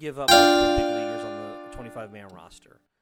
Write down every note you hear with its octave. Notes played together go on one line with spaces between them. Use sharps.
D4 F4 F5 G5